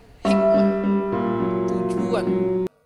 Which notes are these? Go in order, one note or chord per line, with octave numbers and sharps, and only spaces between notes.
G3 E5
G3
G3
A#2
F#3
A#2
F#3
F#3